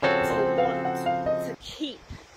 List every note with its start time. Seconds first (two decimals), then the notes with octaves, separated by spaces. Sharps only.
0.02 C#3 F3 C4 F#4 A4 C#5
0.31 C5
0.58 F5
0.85 F#5
1.06 F5
1.26 D#5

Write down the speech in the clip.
to want to keep